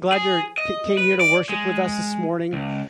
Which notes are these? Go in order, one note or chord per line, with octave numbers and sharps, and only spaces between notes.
G#4
D#5
B4
D5
G#3
C#2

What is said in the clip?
Glad you came here to worship with us this morning.